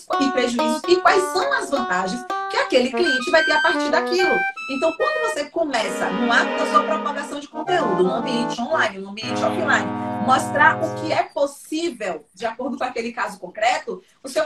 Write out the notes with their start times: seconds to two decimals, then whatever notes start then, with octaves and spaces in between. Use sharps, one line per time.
0.13 F#4
0.59 D#4
0.84 F#4
1.07 D4
1.42 C#3
1.76 F#4
2.30 G4
2.93 A#3
3.06 G6
3.20 D#6
3.36 G6
3.74 D4
3.91 B3
4.19 G5
4.57 E6
5.00 D#5
5.80 G#3 B3 C#4 A#4 B4 D#5
7.54 A#3 D#4
7.66 D3 F5 G5
7.79 E3 G#3 D4 F4
8.03 E3 F#3 B3 C4
8.21 E3 A3 D4
8.72 A#2 B3 F#4
9.23 G#2 B2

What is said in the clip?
e prejuízos e quais são as vantagens que aquele cliente vai ter a partir daquilo. Então, quando você começa no ato da sua propagação de conteúdo, no ambiente online, no ambiente offline, mostrar o que é possível de acordo com aquele caso concreto, o seu